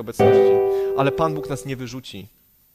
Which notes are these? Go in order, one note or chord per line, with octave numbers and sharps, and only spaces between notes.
G4 B4 D#5 F#5